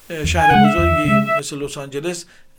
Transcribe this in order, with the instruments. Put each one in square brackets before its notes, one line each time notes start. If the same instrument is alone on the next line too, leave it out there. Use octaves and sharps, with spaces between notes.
[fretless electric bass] E2
[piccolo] G#5
[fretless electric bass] C#3 G#3 [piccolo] F#5
[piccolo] E5
[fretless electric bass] E2
C#3 G#3